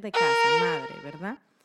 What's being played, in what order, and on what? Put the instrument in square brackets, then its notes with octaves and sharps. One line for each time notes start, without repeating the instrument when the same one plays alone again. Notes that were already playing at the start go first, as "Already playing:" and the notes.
[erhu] A#4